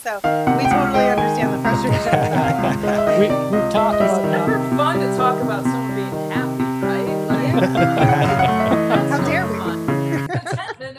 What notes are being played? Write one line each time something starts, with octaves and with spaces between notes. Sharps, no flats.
D#3 F5
C3 F#5
G5
C#2 F#5
G#3 G5
D#3 G#5
C3
C#2 A#5
G#3
F5
D#3 F#5
C3
F5
C#2
G#3
E5
D#3 D#5
C3 D5
C#2 D#5
G#3 E5
D#5
G3 E5
D#3
C3
C3
G3
D#3
C3
C3
G3
D#3
C3
C3
G3
D#3
C3
C3
E3 F5
C#3 G5
F#5
F#2 F5
F#5
A3
E5
E3 D#5
C#3
F#2
A3
E3
C#3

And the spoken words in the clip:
So we totally understand the frustration with that one. we we've talked about. It's never fun to talk about someone being happy, right? Like, yeah. how no dare we? Contentment